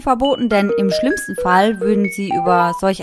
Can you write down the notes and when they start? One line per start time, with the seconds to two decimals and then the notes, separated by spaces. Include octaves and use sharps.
0.25 F#7
0.51 F6
0.69 A#4
0.91 D#5
1.10 G#6
1.38 B4
1.51 G6
1.81 A#4
2.04 C#7
2.31 G5
2.46 A#4
2.60 B5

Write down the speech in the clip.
verboten, denn im schlimmsten Fall würden sie über solch